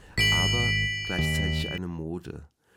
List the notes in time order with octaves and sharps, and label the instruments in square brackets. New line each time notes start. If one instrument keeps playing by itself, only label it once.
[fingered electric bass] G#1 [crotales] B6 D7 F#7
[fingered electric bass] D#2